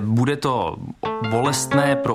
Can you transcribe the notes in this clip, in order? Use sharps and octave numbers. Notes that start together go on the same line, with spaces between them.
A3
F5
C3
C#4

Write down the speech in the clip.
bude to bolestné pro